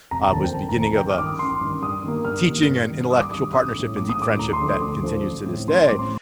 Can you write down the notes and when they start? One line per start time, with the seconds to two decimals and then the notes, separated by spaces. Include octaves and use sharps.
0.11 F1 A#5
0.23 A#5
0.32 D#2 D3 F3 C4 A5
0.43 G5
0.54 F1 A5
0.69 A#5
0.75 D#2 D3 F3 C4
0.82 A#5
0.97 A1 G5
1.11 F6
1.18 G2 D#3 D6
1.26 D#6
1.39 A1 C6
1.61 G2 D#3
1.82 G2 D#6
2.04 D#3 A#3
2.25 G2 F6
2.47 D#3 A#3
2.68 G2
2.90 D#3 G3
3.10 G2 D#6
3.21 D6
3.31 D#3 G3 D#6
3.53 A1 D#6
3.76 A2 A3
3.97 A1 D6
4.09 D#6
4.17 A2 A3 D6
4.39 D2 A#5
4.53 C6
4.60 D3 F3 A3
4.68 D#6
4.82 D2 D6
5.03 D3 F3 A3
5.24 A1
5.46 A2 G3 C4
5.67 A1 C6
5.88 A2 G3 C4 D6
5.99 C6